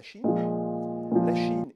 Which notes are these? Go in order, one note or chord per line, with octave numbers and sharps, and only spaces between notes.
A#2 F3 G#3
A#2 F3